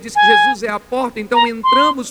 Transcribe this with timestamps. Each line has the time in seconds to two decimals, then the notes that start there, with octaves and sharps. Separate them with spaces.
0.16 G#5
1.34 A#5
1.64 C6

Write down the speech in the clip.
diz que Jesus é a porta, então entramos